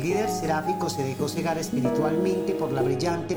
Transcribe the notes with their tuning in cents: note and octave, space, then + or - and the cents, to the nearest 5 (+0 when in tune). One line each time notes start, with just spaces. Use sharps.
F#3 -30 G#4 +0
E4 +0 A#4 +25 D5 +0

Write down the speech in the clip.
líder seráfico se dejó cegar espiritualmente por la brillante